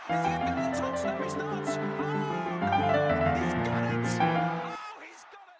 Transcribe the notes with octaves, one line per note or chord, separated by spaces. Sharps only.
E3 F5
E2 G5
F2 F5
C3 E5
F2 D5
C5
F2 D5
G3 E5
D3 C5
D3
G3
D3 E5
G3
D3
G3
F3
F3
G2 F5
G5
D3 F5
E5
D3 D5
E2 E5
E5
E2 F5
F3
A#2
A#2
A#2
F3
E3 G5
E3 F5